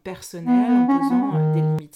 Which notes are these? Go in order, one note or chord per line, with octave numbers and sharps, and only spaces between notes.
B3
B3
C#4
C#4
B3
C#4
D#3